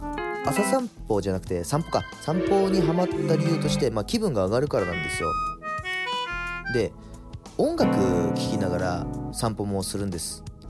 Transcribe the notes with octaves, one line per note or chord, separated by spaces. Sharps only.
D4
F4 G#4
C4
G3 B4 E5
C6 G6
E4 F#4 A4 A#4 C#5 D5
E4 F4 G4 A5
D3 G3 C5 D#6 C#7
G4
F#4
D#6
D#5
F#4
B4
F4
G5
B2 D3 F#3 A3 C4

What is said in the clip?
朝散歩じゃなくて散歩か散歩にはまった理由として、まあ、気分が上がるからなんですよ。で音楽聴きながら散歩もするんです。